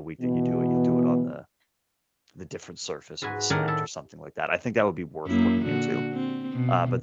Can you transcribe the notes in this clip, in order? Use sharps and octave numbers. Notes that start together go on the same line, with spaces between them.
B2 E3 B3
G#2 F#4 B4 G#5
A2 D#3 D4 A#4 F#5 G#5
E4 A4
F#2 A#3 E4
A#2 D3 F#4
C4
B2